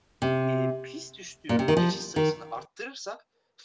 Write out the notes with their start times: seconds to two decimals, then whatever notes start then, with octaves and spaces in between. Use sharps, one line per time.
0.22 C3
1.49 A#2
1.59 C3
1.68 D#3
1.77 F3
2.16 D#3